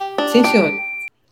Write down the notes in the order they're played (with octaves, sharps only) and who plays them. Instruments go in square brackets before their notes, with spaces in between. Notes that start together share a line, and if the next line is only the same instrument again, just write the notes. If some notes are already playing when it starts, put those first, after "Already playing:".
Already playing: [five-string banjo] G4
D4
[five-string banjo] G4 [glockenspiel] D7